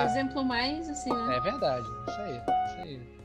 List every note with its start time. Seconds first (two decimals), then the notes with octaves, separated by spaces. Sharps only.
0.04 F#5
1.11 D#6
2.08 F5
2.48 F#5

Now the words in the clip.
o exemplo mais, assim, né? É verdade, isso aí. Isso aí.